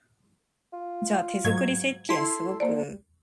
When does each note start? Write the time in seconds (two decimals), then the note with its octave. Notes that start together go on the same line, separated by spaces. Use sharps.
0.73 F4
1.45 G#2 F#3 G#6
2.09 E4 A4 C6
2.60 F3 A#3 C5 D5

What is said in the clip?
じゃあ手作り石鹸すごく